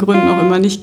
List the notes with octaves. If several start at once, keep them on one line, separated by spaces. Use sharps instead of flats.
F4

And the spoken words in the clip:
Gründen auch immer nicht